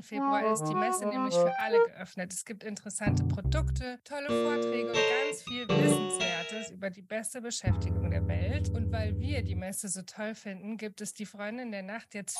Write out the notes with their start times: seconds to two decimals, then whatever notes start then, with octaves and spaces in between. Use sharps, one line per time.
0.14 C#4
0.39 A3
0.56 D#3
0.73 F#4
0.98 G#3
1.11 C4
1.29 F3
1.47 G5
1.72 A#4
3.07 F#2 B2 D3
3.45 C2
4.29 A#2
4.94 A4 A#4 C5 C#5 D#5
5.47 D#6
5.69 A#1 G2 D3
5.90 F#3
6.20 A#4 E5 G#5
7.67 E2 G2